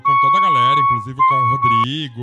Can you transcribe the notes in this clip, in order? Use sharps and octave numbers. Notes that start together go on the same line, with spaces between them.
C#6
C6
C#6
C#6